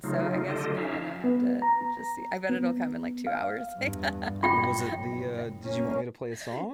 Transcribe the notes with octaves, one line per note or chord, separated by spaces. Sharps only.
C#3 F#3 A3 D#4 F4
D3 F4 G4 A4 D#5
C#4 D#4 E5 F5
B3
A#5
B3
F5
E2 G2
F#1 F4 G5
A#3 C#4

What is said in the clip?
So I guess we're going to have to just see. I bet it'll come in like two hours. Was it the? uh Did you want me to play a song?